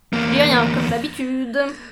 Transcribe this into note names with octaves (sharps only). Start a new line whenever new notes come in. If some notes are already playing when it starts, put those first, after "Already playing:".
E2 A#3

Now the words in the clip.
je dis rien, comme d'habitude.